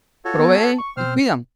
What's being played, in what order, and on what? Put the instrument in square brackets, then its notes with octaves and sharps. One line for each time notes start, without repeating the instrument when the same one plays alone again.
[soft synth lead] F4 [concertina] F#4 A4 C#5
[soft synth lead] B3
A5
C#6
[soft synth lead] B2 [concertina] C4 C5 F6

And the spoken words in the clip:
provee y cuida.